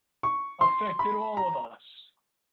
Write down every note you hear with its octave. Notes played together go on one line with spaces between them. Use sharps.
C#6
C6
B5
A#5